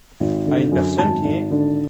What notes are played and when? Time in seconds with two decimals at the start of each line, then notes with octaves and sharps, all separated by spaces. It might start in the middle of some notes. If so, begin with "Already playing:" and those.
0.20 G#1
0.47 D3
0.72 F#2
0.98 G#1 A5
1.24 G#1
1.51 D3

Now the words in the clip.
à une personne qui est,